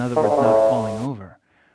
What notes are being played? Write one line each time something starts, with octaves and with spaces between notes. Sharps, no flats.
D#3
G#2
D3
C#3
A2